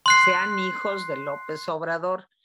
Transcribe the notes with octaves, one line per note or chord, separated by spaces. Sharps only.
C6 F#6 C7